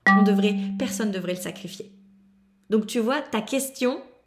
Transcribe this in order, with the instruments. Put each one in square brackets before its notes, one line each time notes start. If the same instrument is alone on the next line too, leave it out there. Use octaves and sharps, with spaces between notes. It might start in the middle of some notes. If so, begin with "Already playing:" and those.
[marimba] G3 D6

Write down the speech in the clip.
On devrait, personne devrait le sacrifier. Donc tu vois, ta question,